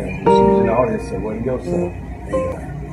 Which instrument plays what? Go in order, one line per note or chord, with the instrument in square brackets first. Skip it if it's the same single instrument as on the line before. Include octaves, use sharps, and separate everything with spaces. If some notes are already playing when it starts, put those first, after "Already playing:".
[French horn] G3 [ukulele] A#4
[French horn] F3
[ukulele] C5